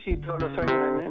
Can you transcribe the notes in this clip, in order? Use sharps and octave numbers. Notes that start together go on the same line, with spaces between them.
D3
C#3
B2
C3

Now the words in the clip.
sí, todos los años en el